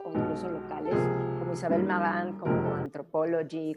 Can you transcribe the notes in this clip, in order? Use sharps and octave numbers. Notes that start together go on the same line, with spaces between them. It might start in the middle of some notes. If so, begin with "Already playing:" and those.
Already playing: G4
B1 B2 G#3 B3
A4
C#2 C3 F3 A#3 G#4
F#2 D#3 G3 A#3
F#1 F2 C3 F3 G#3 A#4
A4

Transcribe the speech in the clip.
o incluso locales, como Isabel Magán, como Anthropology,